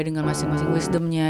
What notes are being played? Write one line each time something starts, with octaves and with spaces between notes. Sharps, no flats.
D2 D3
D2
D3
D2
C3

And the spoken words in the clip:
dengan masing-masing wisdomnya